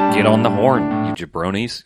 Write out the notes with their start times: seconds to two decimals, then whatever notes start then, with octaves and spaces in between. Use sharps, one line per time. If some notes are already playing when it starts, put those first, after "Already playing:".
Already playing: G3 D4 A5
0.08 A2
0.26 A2
0.42 A2
0.57 A2
0.74 D4
0.91 A2